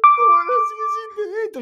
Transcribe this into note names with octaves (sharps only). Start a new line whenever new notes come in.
D6